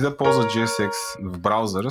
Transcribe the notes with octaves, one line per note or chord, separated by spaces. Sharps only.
A#4 C#5 A#5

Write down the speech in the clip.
да ползват GSX в браузъра,